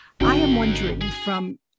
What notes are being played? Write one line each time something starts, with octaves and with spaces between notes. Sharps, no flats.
G#1 D#2 D3 C#4 D#4 F#4 G5
G#4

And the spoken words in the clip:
I am wondering from